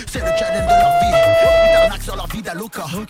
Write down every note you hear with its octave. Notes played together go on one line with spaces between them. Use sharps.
E5
F5
E5